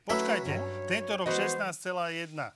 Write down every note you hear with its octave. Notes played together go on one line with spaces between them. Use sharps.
F#3 A3 C#4 E4 B4 E5 F5
G2 C#5
E3 G#3 B3 F#4 C5 D#5